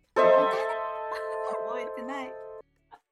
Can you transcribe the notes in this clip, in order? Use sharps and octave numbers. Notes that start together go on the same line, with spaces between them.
A4 C5 D#5 E5